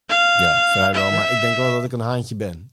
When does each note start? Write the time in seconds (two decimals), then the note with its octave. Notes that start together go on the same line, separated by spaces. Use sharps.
0.09 F5
0.94 E5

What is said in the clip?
Ja, vrijwel. Ja. Maar ik denk wel dat ik een haantje ben.